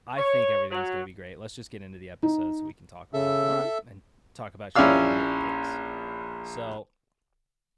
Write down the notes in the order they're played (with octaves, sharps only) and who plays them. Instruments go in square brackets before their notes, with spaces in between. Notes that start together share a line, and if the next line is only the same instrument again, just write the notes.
[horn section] C#5
F#3
[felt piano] D#4
[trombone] C#3 [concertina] A4 E5
[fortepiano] A#1 C#4 E4 D5 F5 E6